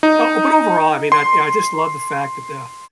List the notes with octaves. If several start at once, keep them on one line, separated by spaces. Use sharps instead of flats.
D#4
C6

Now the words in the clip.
oh, but overall, I mean, I, I just love the fact that the